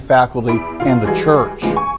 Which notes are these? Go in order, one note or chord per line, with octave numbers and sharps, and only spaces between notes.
E2 E4 B5 D7
F1 F4 F5
E3 G3 G#3 F#4 G#4
E2 A2 C#3 E3 F3 G#3
G#5 C#6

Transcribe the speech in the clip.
faculty and the church.